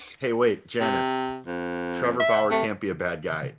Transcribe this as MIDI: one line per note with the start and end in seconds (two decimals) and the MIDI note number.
0.81 1.40 48
1.47 2.17 41
2.20 2.45 76
2.50 2.63 48
2.50 2.65 57